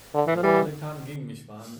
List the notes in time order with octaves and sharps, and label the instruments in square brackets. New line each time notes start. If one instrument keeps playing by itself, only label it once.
[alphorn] D3
[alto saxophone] E3
F3
[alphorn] E3 [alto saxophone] G3